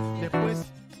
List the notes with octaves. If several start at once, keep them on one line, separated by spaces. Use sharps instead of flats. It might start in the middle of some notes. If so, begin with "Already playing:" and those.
Already playing: A2
E3 D4 F#4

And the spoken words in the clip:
Después,